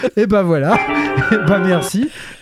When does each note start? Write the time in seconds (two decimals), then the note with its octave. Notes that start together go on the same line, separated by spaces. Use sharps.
0.73 G#4 D5 G5
0.87 D4 A4 E5 A#5 D6
1.05 G4 C5
1.21 F#3 F6 F#6
1.44 F3 F#3 G4 B5
1.72 F#3 G4 C#6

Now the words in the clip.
Et ben voilà. Et ben merci.